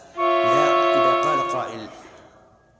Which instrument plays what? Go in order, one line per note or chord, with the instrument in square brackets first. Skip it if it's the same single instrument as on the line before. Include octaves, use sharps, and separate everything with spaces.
[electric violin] F4 C#5 [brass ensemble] E5 [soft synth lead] C#6